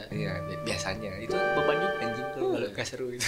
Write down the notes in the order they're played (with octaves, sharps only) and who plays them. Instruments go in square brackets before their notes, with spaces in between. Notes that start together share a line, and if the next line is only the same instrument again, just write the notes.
[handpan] D#3 [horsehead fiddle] D5
[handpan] F#4 G#4 A#4 [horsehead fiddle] D5 G5
[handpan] A4